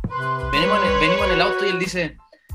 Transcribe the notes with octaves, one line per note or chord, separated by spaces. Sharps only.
C3 B4 C6 F#6
G3 B4 C#5
F#4